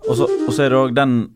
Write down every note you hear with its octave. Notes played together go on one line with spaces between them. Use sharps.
A4
F4
G4
D#4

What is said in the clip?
Og så, og så er det òg den